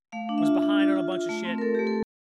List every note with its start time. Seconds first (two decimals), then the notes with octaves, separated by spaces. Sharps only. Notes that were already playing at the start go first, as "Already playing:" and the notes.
0.12 A3 F5
0.29 D4
0.38 E5
0.45 F4
0.62 D4
0.80 F4
0.96 F4
1.12 F4
1.29 A3
1.45 C4
1.58 A#4
1.62 A3 A4
1.75 G4
1.79 A3
1.87 A4